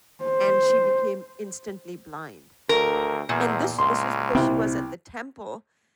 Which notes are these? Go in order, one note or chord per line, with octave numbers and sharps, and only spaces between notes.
C5
D2 A#4
E2 A#2
C#2 C6
C2 C4